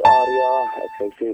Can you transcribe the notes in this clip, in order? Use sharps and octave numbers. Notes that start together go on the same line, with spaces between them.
A5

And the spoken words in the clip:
area, ek sou sê